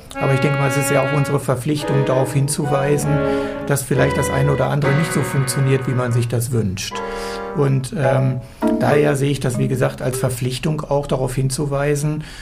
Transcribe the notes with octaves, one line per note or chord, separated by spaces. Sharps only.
C#4
D4 D#4 G#4 B4 D5
D3 D#3
F#3 B4 F#5
D#2 A2 G#3 C#4 D4
E1 F#3 C#4 B4
G#1 B2 F#3 B6
G3 C#4 F4 A4 A#4 C#5 B5
C#5 E5 G#5
A3 A#3 D4 E4 A4 D#5
G#4
G#3
G4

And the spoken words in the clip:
Aber ich denke mal, es ist ja auch unsere Verpflichtung, darauf hinzuweisen, dass vielleicht das eine oder andere nicht so funktioniert, wie man sich das wünscht. Und ähm, daher sehe ich das, wie gesagt, als Verpflichtung auch darauf hinzuweisen,